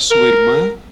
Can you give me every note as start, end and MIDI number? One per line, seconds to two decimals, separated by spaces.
0.10 0.69 70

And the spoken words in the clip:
sua irmã,